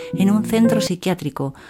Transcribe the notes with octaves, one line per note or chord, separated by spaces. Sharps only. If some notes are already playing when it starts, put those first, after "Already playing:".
Already playing: B4
A#2 F3
C3 E3 C5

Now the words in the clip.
en un centro psiquiátrico